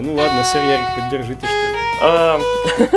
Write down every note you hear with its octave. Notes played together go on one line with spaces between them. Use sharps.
F#4
G#4
A#4
B4
B4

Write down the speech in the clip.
Ну ладно, сэр Ярик, поддержите, что ли. А,